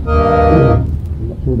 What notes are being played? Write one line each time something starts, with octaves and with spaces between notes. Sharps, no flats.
G2 A#3 A#4 D#5